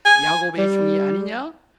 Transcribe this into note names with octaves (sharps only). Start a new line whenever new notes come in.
G#5
G3